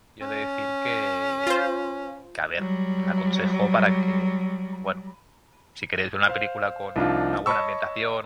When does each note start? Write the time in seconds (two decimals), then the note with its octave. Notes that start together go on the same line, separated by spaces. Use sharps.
0.22 C#4
1.47 F4 C5
2.58 F#3 G3
6.28 C5 F5
6.96 C2 F3 D4 D#4 F4
7.46 C#5 D#5 A5 B5 C#6 E6